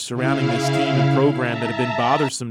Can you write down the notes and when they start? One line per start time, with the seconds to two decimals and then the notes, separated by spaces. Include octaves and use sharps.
0.12 C#3 E4 F5
1.35 E5 A5 A#5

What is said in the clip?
surrounding this team and program that have been bothersome